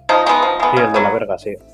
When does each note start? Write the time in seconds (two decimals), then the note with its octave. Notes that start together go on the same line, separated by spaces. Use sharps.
0.09 F3 D#4
0.26 G#3 B3 D#4
0.43 F3
0.60 G#3 B3
0.77 C#3
0.94 F#3 B3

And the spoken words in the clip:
Sí, el de la verga, sí.